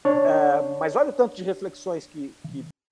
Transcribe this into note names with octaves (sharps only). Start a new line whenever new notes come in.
D4 C#5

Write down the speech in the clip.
é, mas olha o tanto de reflexões que, que,